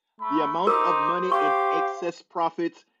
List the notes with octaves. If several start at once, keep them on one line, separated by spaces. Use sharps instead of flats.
A3 B5
D#4 A#4 C5 D6
G4 F5 C#6